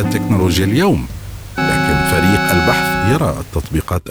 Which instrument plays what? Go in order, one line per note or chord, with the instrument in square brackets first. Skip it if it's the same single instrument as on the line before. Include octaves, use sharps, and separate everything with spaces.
[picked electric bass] G#2 F3 B3 D4
[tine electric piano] D#3 C4 [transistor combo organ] F#3 G#5 E6 [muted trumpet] F#5